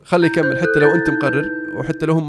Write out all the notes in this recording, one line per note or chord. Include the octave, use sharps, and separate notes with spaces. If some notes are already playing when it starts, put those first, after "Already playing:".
E4 G6
C5 G6
A4 F#6
F#6
A6
E4 G6
A6
D#4 G6
B4 G6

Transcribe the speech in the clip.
خليه يكمل. حتى لو أنت مقرر وحتى لو هم